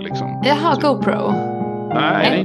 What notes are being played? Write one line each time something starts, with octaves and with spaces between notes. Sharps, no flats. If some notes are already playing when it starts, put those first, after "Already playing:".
Already playing: G3
C3 G5
G#3
C3
G#3
A#2 F#5
G#3
D#3 F5
E5
B3 D#5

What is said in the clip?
liksom. Jaha, typ. GoPro. Nej,